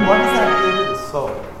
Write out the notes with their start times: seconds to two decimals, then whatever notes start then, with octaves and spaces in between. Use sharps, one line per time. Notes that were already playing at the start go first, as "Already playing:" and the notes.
Already playing: F#3 C#4 C#5
0.45 D#5